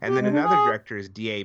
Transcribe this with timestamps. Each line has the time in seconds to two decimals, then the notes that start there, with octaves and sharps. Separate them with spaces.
0.07 G4
0.19 G#3
0.31 D4
0.42 G#4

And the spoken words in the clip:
And then another director is D.A.